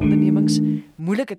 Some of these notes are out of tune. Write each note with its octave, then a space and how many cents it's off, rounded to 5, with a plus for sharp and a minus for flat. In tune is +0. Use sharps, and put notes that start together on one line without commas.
D#3 +0 A3 -40 D4 +0